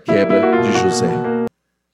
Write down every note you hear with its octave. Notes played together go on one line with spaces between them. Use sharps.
G3 E4
A#3
E4
A#3 F#4
F4
B2
B2 F#4
A#3
B2
A#3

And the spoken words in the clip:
quebra de José.